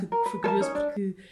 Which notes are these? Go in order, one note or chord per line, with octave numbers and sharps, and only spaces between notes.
A#4
B4
A4 A#4 A5
C#4 D#4 C#5
D4